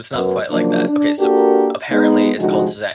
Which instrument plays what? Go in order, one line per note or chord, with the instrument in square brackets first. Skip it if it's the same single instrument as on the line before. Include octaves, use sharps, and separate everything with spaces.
[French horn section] F#2 B3
C#3 F3 F#3 A#3 D4
D4
A#3 D4 F#4 G4 A4 A#4
G#3 B3 D#4
D2 C3 F3 G#3 D#4 F#4